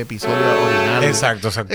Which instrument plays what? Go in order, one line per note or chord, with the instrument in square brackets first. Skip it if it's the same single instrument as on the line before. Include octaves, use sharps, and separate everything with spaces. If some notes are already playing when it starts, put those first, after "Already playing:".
[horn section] C#3 F#3 A3 C#4 A4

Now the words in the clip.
episodio a orinar. Exacto, exacto.